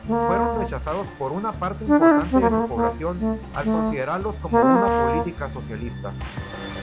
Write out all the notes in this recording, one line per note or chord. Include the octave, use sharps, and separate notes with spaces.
A3
A#3
D4
E4
D4
C4
A#3
A3
A#3
A#3
A3
A3
A#3
C4
A#3